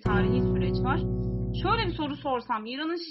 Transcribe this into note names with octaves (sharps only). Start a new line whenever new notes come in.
A1 B2 F#3